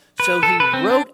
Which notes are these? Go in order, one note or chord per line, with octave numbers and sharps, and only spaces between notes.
B4
A4
B4
C4
D4